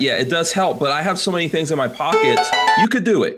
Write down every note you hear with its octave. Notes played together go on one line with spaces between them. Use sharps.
A4
F#5
B5
A5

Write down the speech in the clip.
Yeah, it does help, but I have so many things in my pockets. You could do it.